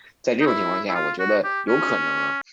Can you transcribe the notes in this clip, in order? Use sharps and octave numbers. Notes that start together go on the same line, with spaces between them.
D#4
E4
E4
F4
F#4
G4
C#4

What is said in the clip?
在这种情况下，我觉得有可能啊，